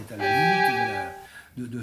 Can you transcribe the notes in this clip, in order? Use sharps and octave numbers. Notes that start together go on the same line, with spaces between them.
G4 G#5